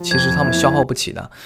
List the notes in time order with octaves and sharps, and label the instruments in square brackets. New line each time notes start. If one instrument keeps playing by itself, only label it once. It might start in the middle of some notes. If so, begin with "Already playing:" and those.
Already playing: [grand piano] F3
[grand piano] F2 [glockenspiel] G#6
[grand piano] E3